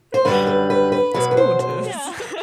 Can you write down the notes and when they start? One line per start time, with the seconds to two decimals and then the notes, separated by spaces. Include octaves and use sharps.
0.14 C5
0.25 F#2 D3 G3 B4
0.47 B4
0.70 B4
0.92 B4
1.14 B2 F#3 B4
1.31 B4
1.37 C5
1.59 C5